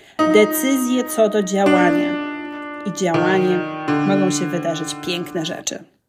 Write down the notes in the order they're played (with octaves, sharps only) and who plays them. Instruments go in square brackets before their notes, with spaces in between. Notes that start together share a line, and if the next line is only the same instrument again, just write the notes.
[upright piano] D#4
D4
D#3
D3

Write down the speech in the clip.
decyzje co do działania i działanie, mogą się wydarzyć piękne rzeczy.